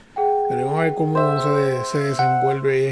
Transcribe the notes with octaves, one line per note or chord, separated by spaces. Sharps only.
G#4 F#5 G5
C5 E5
F#5